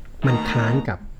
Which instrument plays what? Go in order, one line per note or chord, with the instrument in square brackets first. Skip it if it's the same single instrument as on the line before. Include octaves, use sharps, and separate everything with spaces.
[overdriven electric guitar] B2 [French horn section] D#3 [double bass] A3 D#4 [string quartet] A#3 A#5